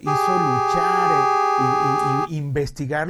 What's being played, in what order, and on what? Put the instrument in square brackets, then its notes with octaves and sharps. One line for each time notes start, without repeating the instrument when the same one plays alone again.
[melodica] G4 G#4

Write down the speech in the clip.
hizo luchar eh, y, investigar